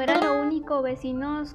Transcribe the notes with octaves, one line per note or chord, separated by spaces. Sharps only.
E4
F4
G#4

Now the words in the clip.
era lo único, vecinos